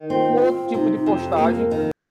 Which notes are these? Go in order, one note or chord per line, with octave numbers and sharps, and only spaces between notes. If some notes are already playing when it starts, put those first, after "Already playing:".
Already playing: D#3
C4 F4
C4 F4
C3 D#4
D#4
F2
F4
G#4
A#3 A#4
D#3 A#4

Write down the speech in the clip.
Um outro tipo de postagem,